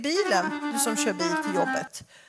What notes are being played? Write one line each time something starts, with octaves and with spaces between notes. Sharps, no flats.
G4
F#4
F4
D#4
D4
D4
C#4
D4
D4
E4
D#4
D4
C#4
C4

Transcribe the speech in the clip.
bilen, du som kör bil till jobbet,